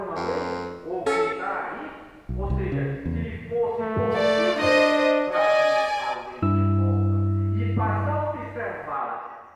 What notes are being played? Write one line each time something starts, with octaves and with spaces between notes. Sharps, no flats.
F2
C#4 A4
B1
C2
C#3
E2
A3
D5
D4 C5 D#5
D5 D#5 G#5
G2 E4 E6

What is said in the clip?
uma lei, ou o que está aí, ou seja, se lhe fosse possível trazer a lei de volta e passar a observá-la